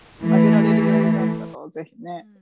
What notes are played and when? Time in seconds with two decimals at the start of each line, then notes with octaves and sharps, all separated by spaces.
0.23 E3 A3